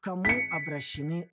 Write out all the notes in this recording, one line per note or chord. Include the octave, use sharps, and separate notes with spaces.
B6 C#7